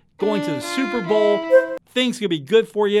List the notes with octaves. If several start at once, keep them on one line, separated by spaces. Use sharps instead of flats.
D4
F4
E4
C5